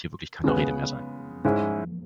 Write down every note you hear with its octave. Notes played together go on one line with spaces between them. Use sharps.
C#3 G#3 B3
G#2 G#3 C#4 E4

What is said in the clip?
hier wirklich keine Rede mehr sein.